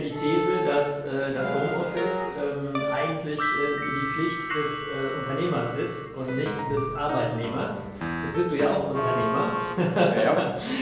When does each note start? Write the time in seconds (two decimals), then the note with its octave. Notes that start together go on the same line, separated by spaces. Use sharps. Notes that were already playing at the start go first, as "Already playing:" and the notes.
0.14 A4
1.38 F#3 G#3 B4 F5
1.97 F#3 G#4 A#4
2.75 D5
3.39 D6 E6 G6 B6
3.78 A#6 C#7
4.50 C#6 D6 F#6 A#6 C7 F#7
6.28 B4
6.46 G#2
6.59 A#5
6.77 D6
6.96 E6
7.09 D#4
7.43 G2
8.01 E2
8.34 A4
8.59 G#2
8.94 F3 E4 G#4 C#6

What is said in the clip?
die These, dass äh, das Homeoffice ähm, eigentlich äh, die Pflicht des äh, Unternehmers ist und nicht des Arbeitnehmers. Jetzt bist du ja auch Unternehmer ja.